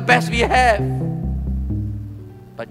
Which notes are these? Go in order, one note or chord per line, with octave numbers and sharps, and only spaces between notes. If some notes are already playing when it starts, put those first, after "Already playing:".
Already playing: C3
E3
C2
C2
C3
E3
C2
C2
G#2